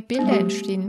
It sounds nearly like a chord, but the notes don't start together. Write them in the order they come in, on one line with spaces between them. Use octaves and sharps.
C5 B3 G3 A3 G4